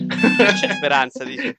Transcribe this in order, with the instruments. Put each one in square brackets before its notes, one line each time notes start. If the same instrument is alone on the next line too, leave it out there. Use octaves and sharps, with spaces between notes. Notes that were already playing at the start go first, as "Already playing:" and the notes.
Already playing: [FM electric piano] D#3 F#3 B3
[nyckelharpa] A5
G#5